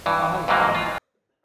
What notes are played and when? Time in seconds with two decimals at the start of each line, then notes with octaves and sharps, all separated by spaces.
0.06 G2 E3
0.48 F2 G#2 C3 E3 F#3 A#3
0.75 F4